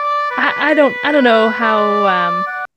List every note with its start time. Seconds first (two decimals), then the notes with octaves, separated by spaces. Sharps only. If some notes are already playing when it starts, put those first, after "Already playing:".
Already playing: D5
0.31 B4
1.61 D5
2.47 F#5